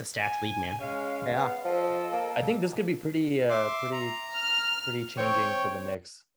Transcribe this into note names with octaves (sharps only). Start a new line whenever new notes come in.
G#5
G#3 C#4 F5
B3 F5
F3 A4 D#5
A#3
E5 C6 D6
A#5
F6
C4 C5 C#5 G5 C#6